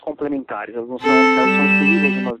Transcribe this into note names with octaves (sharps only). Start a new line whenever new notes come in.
C4 A4
G3 E7